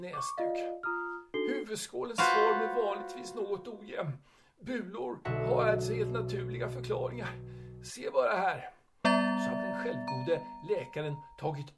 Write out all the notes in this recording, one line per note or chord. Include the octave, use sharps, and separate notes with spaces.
C#6 D6
F4 D5 D#5 F5
F4 A#5 D#6 F6
D4 D#4 F#4 A4 C7 G7
F4 F#4 B4 C5
B1 B2 D3 F#4 E5 F#5
G3 B3 D5 E5 A#5 A6
A#5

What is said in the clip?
näsduk. Huvudskålens form är vanligtvis något ojämn. Bulor har alltså helt naturliga förklaringar. Se bara här. Så hade den självgode läkaren tagit